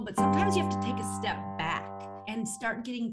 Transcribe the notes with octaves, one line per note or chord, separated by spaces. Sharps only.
G2 G5 C6